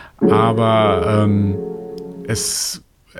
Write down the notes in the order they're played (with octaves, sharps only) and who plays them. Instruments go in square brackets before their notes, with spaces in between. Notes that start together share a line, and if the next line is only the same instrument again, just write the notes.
[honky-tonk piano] C#3 F3 F#3 G#3 A3